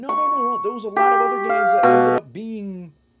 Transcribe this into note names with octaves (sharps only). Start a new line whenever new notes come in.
C#6
G4
F5
B2